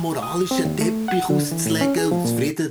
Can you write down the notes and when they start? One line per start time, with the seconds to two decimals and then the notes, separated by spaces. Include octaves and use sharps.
0.23 D#6
0.51 C4
0.65 D#2
0.81 A3
1.08 F#5
1.30 D3
1.51 E3
1.66 A2
1.81 C#4
1.98 G#4
2.11 F3
2.25 A#2